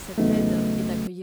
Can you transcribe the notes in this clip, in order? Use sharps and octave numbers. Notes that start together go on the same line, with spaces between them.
E2 C#3 F#3 A3 B3 D#4